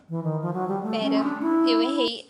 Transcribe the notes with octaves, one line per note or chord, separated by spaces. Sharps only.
E3
D#3
F3
F#3
G3
A3
C#4
D4
E4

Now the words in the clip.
Pera, eu errei.